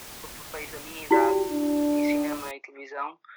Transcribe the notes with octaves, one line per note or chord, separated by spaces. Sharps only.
E4 F#4 G4 D5
D4